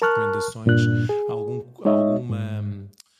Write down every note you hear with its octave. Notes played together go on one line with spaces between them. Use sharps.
A#4 A5 C#6 F6 F#6
G2 A#2 D4 F#6
G#4
G#3 D#4 C#5 D#5 E5
G#2